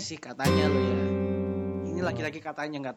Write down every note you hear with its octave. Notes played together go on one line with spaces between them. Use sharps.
F#2 G3 C4 C5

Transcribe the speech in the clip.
sih, katanya loh ya. Ini Hmm. lagi-lagi katanya nggak